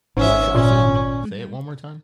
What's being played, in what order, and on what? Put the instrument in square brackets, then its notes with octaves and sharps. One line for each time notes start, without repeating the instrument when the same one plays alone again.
[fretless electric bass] G#1 [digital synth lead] G#2 [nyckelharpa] C#4 E5
[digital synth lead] A#2 [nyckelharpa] C#4